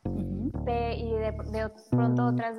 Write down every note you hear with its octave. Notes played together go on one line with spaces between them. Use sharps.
F#1
D1
B2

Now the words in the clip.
y de, pronto otras